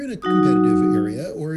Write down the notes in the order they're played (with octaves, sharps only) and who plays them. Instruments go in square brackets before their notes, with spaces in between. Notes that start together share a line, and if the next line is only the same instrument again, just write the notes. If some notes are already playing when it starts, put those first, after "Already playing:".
[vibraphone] F#3 D#4 F#4 D#6